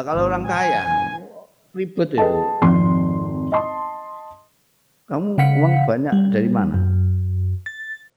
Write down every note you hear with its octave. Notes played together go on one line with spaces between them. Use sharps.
G#1
G#5
G#4 A4 B4 D#5 G5 A5
G#1 F2 F3 C6
D#5 A5 C6
C#3 F5 F#5 B6 C#7
G3
F#2
A6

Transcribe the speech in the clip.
kalau orang kaya ribet itu. Kamu uang banyak dari mana?